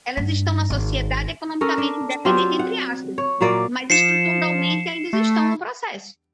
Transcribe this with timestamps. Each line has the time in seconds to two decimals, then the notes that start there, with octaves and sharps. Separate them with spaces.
0.17 G2
0.70 G#1
1.61 C#4 A4 A#4
1.78 D4
2.25 F#3 C4 F4 G4
2.59 F#5
3.18 C#5
3.41 A#2 F#3 A#3 D5
3.90 F3 C7 C#7 E7
5.13 A3